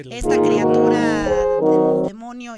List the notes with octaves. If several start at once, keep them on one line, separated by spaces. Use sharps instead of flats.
G#2 D#3 A#3 D#4 F4 G#4
F#4 A#4
G#4 C5
D#3 F#3 C4 D#4 F#4 A#4